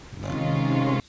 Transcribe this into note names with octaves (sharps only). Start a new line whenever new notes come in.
C3 D#3 G#3 C#4 F4